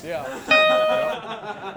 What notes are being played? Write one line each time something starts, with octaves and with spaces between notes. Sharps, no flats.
D#5